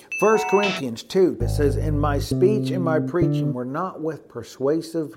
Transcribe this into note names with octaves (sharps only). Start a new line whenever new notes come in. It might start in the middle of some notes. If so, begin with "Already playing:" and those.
E7
F#5 A#5 B5
F#3 E4
G#1
C3
D3